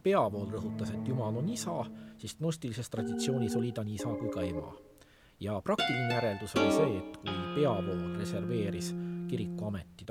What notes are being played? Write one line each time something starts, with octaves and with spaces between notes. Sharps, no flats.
A2 D#3 A3
A#3 G4 F#5
D4 G#4 C5
F5 F#5
A5
G3 C#4 D#4 A4 D6
F3 G#4